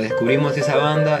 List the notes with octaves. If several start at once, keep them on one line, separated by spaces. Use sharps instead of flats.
C5
B4 D5
C5
B4 D5
B4
C5
B4 D5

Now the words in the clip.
descubrimos esa banda,